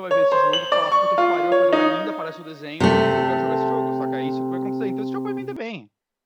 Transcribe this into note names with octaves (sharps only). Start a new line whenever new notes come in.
C#5
C5
F#7
D5
C#6
F4
C#5
D#4
C3 A3